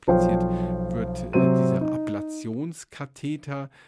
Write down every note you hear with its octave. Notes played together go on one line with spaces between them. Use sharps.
B1 F3 C5 C#5 F5 G5
C3 F#3 C4 D#7
D#4